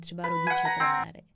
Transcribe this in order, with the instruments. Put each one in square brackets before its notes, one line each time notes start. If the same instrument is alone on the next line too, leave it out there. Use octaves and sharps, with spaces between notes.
[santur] B4
F#5 G#5
A#5
C4